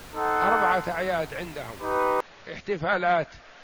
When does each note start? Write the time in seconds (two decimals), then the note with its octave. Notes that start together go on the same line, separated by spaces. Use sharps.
0.14 D#4 A4 C5 F#5
1.80 D#4 G4 B4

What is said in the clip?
أربعة أعياد عندهم احتفالات.